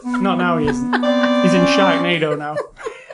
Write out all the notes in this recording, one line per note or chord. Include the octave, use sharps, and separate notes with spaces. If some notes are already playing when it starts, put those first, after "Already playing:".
B3
C4 D5
C#4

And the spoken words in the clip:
not now he isn't. He's in Sharknado now.